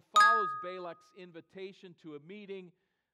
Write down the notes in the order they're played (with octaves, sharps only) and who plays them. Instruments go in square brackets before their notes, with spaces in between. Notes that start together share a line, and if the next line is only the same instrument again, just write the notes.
[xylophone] D#6 G#6